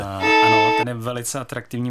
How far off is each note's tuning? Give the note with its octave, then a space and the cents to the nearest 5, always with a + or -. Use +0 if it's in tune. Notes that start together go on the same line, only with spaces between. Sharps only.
D#4 +40 A4 +0